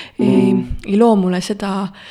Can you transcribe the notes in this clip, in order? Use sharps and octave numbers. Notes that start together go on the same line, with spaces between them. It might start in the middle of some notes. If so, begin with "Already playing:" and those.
B2
C3
B2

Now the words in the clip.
ei, ei loo mulle seda,